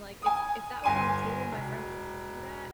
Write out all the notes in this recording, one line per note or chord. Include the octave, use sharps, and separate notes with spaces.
G#5 D#6
G1 G#5 C6 D#7
E1